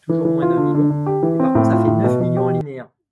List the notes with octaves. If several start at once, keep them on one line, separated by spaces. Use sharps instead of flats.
E3
E3
F4
D3
D3
D3
G4
E3
C4
A2
F4
A2
B2
B2
G4